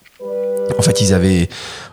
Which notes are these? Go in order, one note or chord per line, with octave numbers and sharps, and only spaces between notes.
G3 B4